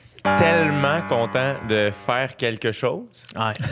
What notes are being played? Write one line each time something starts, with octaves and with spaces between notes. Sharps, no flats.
G2 D5 G#5 F6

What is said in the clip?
Tellement content de faire quelque chose Ouais.